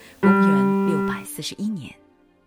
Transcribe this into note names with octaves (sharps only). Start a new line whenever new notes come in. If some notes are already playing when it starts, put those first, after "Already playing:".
G3